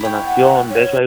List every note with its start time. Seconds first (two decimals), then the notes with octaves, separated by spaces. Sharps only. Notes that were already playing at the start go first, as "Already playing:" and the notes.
0.01 E4 C#5 G5
0.26 F#5
0.70 C#5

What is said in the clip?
donación. De hecho, hay